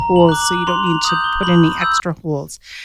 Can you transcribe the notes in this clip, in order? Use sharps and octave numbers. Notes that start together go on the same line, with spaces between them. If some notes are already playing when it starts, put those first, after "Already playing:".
Already playing: A#5
F#7
D6 F#6
F#7
C6 F7
F7
D#6 G6 F#7
G7
B5 F#7
E6 G6